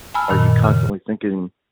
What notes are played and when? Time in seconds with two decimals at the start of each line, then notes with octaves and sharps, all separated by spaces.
0.14 G#5 A5 B5 E6 F6
0.29 F#2 A#2 D#3
0.64 C#3